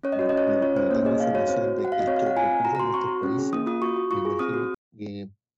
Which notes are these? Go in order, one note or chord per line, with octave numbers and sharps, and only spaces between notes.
C#4 C#5
D#5
F#4 C#5
C#4 D#5
C#5
C#4
F4 C#5
C#4 C5
A#3 C#5
G#4 D#5
D#4 F5
F#4 C#5
C4 C5
F#4
F#4
F#5
F#4 F5
D#5
C4 C#5
F5
C4 F#5
F4 G#5
C4
F#4 A#5
A#5
F#4 C6
C4 C#6
F#4
C#4
G#4
A#3 D#6
F4 D#6
F#4 C#6
F#4
F4 C#6
G#4
C4 D#6
F#4